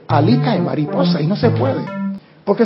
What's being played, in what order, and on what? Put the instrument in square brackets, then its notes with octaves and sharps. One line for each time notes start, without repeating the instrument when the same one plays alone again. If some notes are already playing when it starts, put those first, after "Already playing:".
[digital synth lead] A#2
D3
[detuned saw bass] F3
G3
F3
[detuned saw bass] A2 [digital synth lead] D#3
[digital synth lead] F3
G3